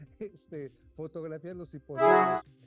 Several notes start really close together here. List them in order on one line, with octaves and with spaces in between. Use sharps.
E4 G#4 F#3 F#4